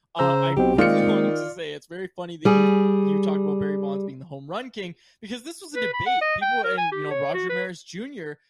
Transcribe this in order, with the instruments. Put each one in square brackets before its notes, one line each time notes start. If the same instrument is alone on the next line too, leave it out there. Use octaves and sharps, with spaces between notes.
[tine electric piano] C#3 A#5 E6 [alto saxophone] C5
[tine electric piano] B1 B2 C4 [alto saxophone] G4
[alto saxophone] D#3 [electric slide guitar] G#3 A#3 C4 [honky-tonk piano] F4 C#7 [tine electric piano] D5
[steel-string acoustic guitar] G3 G#4
[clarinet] B4
B5
F#5
D#5
G5
A#4
G#5
G4
C#5
F#4
B4